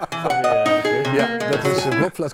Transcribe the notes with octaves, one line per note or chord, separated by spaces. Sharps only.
E3
F#5
D#5
D#4
G#4
C3
A#3
G#3
A2
F#3
G#5
E4